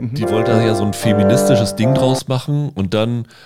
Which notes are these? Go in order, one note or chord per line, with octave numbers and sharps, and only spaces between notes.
C2 C3 G3 F4
G2 D3 G3
C3 F3 C4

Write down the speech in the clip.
Mhm. Die wollte da ja so ein feministisches Ding draus machen und dann